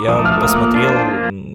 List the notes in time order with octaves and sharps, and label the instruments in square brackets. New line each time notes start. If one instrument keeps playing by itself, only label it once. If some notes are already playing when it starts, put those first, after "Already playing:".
Already playing: [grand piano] A#5 D6
[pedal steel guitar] F3 A3 [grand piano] D#6
[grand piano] F6
[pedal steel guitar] A#3 [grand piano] D#6
[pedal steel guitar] D4 F4 C5
A#3